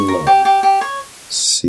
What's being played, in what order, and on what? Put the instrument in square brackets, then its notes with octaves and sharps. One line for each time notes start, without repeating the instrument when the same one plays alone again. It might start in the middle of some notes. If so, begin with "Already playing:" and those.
Already playing: [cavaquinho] C#6
A#4
G4
G4
G4
C#5